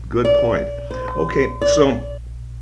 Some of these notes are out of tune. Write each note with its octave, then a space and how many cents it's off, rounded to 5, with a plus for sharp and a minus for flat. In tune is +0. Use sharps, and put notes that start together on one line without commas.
D5 -30
C5 -40
D5 -25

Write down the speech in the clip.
Good point. Okay. So,